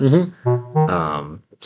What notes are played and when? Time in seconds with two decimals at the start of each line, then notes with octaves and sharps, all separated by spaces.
0.46 B2
0.75 D#3